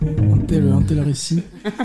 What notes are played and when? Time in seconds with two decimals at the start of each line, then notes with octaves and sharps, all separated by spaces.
0.01 D#3
0.18 G#2
0.36 A#3 D4
0.49 G2
0.81 F#1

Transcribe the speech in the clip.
un, tel, un tel récit?